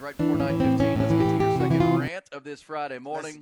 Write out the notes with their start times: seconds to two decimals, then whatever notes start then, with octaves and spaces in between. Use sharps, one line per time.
0.19 E3 D4
0.34 A2
0.40 C#4
0.50 E3
0.60 A2 C4
0.80 E3 C#4
0.96 A2 C#4
1.10 E3
1.20 A2 G4
1.40 E3 G4
1.56 C3 F#4
1.70 E3 E4
1.80 C3 F4